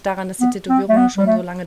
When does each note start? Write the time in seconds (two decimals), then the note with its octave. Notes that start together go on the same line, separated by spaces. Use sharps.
0.40 B3
0.69 C4
0.89 A3
0.97 B3
1.18 G3
1.27 A3